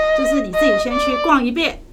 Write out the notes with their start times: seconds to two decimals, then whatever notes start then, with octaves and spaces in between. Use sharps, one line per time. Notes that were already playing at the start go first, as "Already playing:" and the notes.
Already playing: D#5
0.55 D#5
0.92 D5